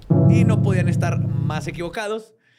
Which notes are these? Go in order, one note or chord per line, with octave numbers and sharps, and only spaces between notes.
F#2 A2 C#3 E3 F3